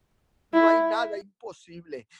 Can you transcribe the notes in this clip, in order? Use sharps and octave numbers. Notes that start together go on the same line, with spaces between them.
E4